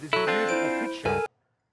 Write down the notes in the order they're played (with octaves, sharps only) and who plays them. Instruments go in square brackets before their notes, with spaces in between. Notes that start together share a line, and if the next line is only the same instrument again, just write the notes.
[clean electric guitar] F#3 E4 [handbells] A4 F#6
[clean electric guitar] C4 D4 F4
[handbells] E4 C5 D7
[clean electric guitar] C#2 G2 [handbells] A4 A#4 G#5